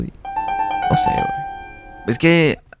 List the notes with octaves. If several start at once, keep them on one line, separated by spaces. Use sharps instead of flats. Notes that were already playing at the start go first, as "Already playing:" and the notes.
G5
A5
G5
A5
G5
F#5
F#5
A5
G5